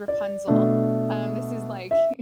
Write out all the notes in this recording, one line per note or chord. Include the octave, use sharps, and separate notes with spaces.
D5
B2 A3 D4
E5